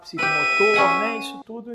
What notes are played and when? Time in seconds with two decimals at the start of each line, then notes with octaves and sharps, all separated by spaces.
0.19 G4 B4 E5 D#7
0.74 C#4 F#5 G#5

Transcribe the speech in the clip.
psicomotor, né, isso tudo.